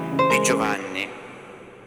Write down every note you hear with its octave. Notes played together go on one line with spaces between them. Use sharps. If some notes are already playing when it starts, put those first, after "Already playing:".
Already playing: C#3 E3
C#3
C5
G#3 A#4
C#3